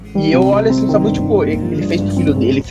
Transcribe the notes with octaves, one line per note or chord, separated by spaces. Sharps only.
G3
C3
C3
C4
D#3
G2
D#4
A#3
F3
G2
G2
C4
G#3